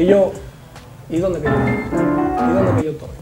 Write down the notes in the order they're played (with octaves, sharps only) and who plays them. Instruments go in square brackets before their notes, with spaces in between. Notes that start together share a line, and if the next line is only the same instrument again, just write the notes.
[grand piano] D#1 B1 G#3 E6 A6
C7
D3 F3 E4 F4 C5
F#4
E2 A#3 G#5 D#6
A#1 F2 G#2